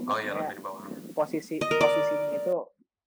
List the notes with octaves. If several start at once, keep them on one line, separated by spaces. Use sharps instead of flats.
D#5
A#4
D5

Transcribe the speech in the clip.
Oh iya Maksudnya lebih di bawah. posisi posisinya itu